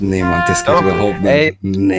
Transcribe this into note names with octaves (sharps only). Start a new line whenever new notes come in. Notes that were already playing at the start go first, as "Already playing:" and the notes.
F4
G4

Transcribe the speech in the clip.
Nee, Mann, das geht Doch, überhaupt nicht. ey, nee.